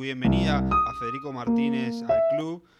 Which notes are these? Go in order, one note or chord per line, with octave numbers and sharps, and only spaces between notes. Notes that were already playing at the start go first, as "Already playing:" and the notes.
C2
D#6
A#3
E5